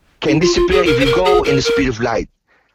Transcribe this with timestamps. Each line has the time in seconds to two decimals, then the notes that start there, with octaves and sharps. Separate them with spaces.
0.27 D#4
0.41 F4
0.56 F4
0.71 G#4
0.86 A#4
1.00 C5
1.05 A#4
1.25 G#4
1.45 A#4
1.64 A#4